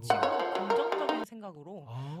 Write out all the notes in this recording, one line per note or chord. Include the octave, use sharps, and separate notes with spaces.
F#5
C#5
F3
F#3
A#4
G3
D#4